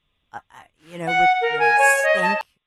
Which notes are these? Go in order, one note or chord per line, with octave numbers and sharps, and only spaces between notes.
F#5
A#4
G#5
C#5
D#5
A5